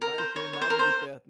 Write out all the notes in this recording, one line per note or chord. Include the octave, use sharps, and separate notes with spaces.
A#4
C5
C#5
C#5
C5
A#4
C5